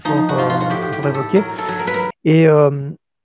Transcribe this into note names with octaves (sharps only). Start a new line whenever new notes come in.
F3 D#4
F#4
F3 F4
F4
F#4
A2 G4
G4
A2
A4
F#3 A#4
A4
F#3
A#4
B4
A#4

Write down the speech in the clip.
fort, très fort évoqué. Et euh,